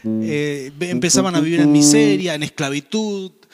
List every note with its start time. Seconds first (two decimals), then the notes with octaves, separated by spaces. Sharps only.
0.05 A2
0.92 B2
1.14 C3
1.35 D3
1.57 D3